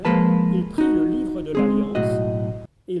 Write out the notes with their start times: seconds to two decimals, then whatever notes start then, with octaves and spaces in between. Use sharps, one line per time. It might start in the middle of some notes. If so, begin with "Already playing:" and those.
0.05 F3 G#3 A#3 B4 A5
0.78 D#4 F#4
1.55 G#3 C4 G#4
1.95 B1 A2 F#4 D#5